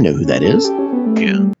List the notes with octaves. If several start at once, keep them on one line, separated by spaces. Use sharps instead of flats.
C#4
A4
G4
C#4
B3
A3
G3
G3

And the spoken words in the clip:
know who that is. Yeah.